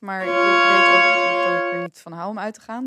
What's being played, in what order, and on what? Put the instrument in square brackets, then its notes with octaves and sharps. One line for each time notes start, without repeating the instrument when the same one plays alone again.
[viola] F4 C#5